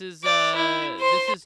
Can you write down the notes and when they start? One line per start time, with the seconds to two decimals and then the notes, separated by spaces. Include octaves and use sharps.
0.24 D5
0.55 E4
1.00 C5 C6